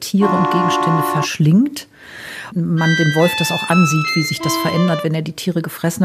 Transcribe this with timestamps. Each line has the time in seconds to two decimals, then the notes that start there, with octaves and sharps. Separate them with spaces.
0.21 D4 F4 F#4
2.80 G6 B6
3.23 A5
3.71 E6
4.06 C7
4.39 E4 C6
4.76 D5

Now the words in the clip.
Tiere und Gegenstände verschlingt. Man dem Wolf das auch ansieht, wie sich das verändert, wenn er die Tiere gefressen